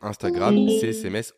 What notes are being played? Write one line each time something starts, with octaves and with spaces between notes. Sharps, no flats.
F4
F4
G#3
C4
A3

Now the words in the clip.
Instagram, ses SMS